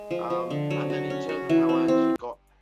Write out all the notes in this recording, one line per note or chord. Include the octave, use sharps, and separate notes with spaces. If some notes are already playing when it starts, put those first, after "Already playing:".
Already playing: G#3
F3
F3
D3
F#3
F#4
C#4
F#4
E3
C4
C4